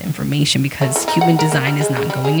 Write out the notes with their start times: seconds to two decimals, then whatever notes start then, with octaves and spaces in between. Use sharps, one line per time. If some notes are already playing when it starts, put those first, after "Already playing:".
0.81 A3
0.96 E3
1.08 D#4
1.21 F#5
1.39 A#4
1.52 A#3
1.67 G3
1.81 G#3
1.97 C#3
2.10 G3
2.25 G#4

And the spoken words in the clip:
information because human design is not going